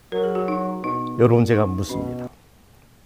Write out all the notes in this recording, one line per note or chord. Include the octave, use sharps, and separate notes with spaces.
F#3 A#4
G#4
F#4
D#4
B2 D#4
A#2
D#4
B2 C#4